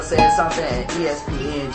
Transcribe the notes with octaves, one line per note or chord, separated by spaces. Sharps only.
G#5